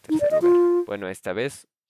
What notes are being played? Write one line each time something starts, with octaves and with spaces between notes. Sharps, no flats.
D#4
D5
D#5
F4